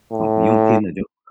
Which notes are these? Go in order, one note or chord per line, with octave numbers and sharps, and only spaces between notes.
A2